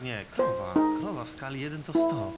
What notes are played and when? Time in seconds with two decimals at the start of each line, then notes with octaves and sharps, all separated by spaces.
0.39 C5
0.76 D#4
1.95 E4